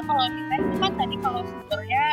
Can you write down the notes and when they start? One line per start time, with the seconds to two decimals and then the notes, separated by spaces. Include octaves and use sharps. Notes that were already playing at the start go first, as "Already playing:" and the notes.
Already playing: D#4
0.58 D2 C3 F#3 A#3
1.35 F#4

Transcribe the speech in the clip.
kalau misalnya itu kan tadi kalau sumbernya